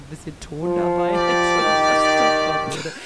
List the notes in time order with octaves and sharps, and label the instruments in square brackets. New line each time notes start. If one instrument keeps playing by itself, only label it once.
[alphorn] F3
[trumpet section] G4 D5
[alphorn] D#3